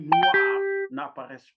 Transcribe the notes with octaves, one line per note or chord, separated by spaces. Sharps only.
G5
G5
G4